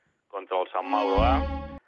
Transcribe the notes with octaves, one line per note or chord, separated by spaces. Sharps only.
C#4
D2 D#3